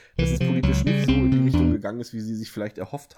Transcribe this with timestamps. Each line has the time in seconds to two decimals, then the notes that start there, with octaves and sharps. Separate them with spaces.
0.18 C2 E3
0.40 C3 F3
0.63 C#2 F#3
0.86 C#3 G3
1.08 C2 C4
1.32 C3
1.53 E2 D4